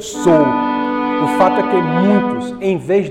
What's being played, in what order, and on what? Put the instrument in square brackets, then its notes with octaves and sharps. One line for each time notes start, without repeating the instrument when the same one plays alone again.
[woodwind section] D3 G3 D4 [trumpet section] B3